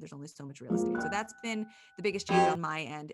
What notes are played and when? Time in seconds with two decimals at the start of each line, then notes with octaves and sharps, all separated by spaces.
0.70 F3 G#3 A#3
0.95 G5 F#6
2.29 F2 F#4 G4